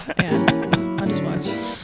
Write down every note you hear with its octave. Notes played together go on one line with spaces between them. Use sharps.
E3 A#3 C#4 G4 A#4
F#3 A#3 E4
D3 F#3 C#4 F#4
G3 A#3 E4 B4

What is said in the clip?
yeah. I'll just watch.